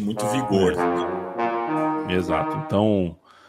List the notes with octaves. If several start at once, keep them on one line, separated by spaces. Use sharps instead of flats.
G#2
F2
F#2
A#2
D#3
D#3